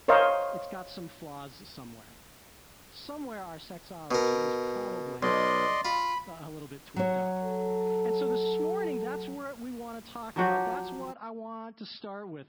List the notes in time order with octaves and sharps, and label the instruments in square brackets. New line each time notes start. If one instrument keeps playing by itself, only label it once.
[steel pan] A#4 C5 C#5 D#5 F5
[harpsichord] B2 A#4
[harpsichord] B1 [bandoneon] D5 D#5 C6
[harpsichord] F4 [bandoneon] B5
[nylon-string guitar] F#3 C#5
[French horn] A4
[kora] F3 F#3 F#4 G4